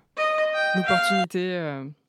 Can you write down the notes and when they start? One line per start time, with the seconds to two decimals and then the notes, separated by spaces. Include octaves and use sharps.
0.17 D#5
0.54 G5
0.85 F5